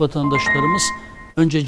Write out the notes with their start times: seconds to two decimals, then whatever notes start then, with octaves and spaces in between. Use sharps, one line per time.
0.23 C6
0.35 C7
0.46 A#6
0.58 C6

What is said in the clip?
vatandaşlarımız önce